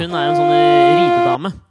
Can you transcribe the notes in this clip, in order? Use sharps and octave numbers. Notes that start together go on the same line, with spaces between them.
F4